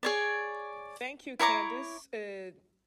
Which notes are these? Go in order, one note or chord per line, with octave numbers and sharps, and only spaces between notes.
G#4 C#5 D5
E4 C#5 A#5 D6